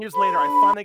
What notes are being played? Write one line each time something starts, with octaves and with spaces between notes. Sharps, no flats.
A4 C5 B5
D4